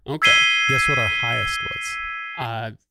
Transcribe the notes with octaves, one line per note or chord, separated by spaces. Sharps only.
E6 G#6 B6 C7 D#7 G7